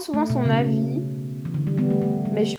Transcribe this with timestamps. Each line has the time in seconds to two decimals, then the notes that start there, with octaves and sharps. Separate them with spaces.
0.14 A3
0.30 B2
0.45 C#3
1.45 E3
1.54 D3
1.67 G3
1.78 G3 B3
1.90 A3
2.02 A3
2.25 G3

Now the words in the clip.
souvent son avis. Mais je suis